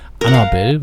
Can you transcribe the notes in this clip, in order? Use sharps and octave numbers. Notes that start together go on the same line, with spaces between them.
A#4
F#5
F5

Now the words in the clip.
Annabelle,